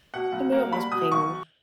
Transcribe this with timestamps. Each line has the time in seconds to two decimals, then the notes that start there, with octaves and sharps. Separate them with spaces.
0.14 B2 F#5
0.32 B1
0.52 A#3
0.72 G3 B5
0.92 B2 D#6
1.12 B1 C#6